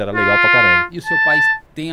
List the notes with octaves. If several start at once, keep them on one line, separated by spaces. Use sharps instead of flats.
F4
A5